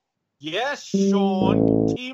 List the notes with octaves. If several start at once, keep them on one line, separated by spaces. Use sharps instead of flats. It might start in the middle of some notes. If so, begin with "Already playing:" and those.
G3
A1